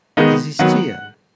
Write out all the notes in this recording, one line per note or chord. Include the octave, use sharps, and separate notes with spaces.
D#3 G#3 B3 D#4
D#3 F#3 B3 F#5